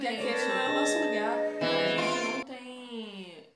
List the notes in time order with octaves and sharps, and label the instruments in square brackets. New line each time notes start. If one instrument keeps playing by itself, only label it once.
[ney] A#4 [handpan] B4 C#5 D5 [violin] A5 A#6
[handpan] D4 G#4 [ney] D#5
[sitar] E3 [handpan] B3 C4 B4 [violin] E7
[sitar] F4 [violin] D7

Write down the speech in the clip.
De que aquele não é o nosso lugar. A gente não tem.